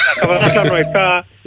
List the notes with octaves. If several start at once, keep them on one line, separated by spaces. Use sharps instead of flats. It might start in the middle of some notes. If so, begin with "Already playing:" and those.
B3 D#5
D#3 D#5
D#3 E5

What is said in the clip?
הכוונה שלנו הייתה